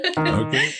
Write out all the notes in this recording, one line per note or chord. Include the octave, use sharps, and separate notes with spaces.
D#3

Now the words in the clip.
OK.